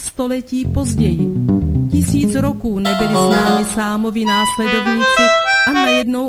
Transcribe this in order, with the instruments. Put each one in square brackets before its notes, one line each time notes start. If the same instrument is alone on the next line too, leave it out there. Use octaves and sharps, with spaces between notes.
[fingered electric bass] F1
F#1
D#2
F#3
B2
G2
D#2
C3
F2
A1
G#3
A1
[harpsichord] E5 F5 A5 A#5 C6
D#3 F4
C#3 F#3 C#6
G#4 A#4 B4 F5
G#3 D4 F4 G#4 D#5 F#5
[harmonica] B5
B3
G4
C5
E5
G5
F#4
D#5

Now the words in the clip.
století později. Tisíc roků nebyli známi sámovi následovníci a najednou